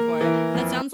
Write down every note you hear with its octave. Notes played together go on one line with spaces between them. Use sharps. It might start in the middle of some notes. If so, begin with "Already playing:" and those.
Already playing: A#3 A#4
E3
F2